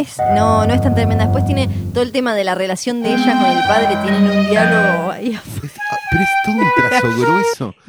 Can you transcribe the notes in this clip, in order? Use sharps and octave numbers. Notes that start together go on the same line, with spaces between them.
G1 F2 D#5 F#5
F#3 G#3 B3 C4 G5
F#2 E3 F#3 G#3
G3 D#5
C#3 F3 B4 G5
G#5
G5
B4
A#4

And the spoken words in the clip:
es, no, no es tan tremenda. Después tiene todo el tema de la relación de ella con el padre, tienen un diálogo ahí afuera. Ah, Pero es todo un trazo grueso.